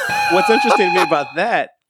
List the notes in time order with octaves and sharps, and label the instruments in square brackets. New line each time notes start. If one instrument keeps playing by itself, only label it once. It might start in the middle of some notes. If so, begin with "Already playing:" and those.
[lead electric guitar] G5 G#5